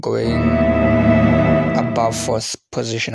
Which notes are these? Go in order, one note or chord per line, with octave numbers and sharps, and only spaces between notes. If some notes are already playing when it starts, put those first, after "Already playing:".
D#2 A2 F#3 B3 E4 E5